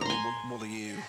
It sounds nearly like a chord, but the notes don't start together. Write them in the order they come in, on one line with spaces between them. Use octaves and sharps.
A#5 C6 G#5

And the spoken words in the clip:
I mean, what, what are you?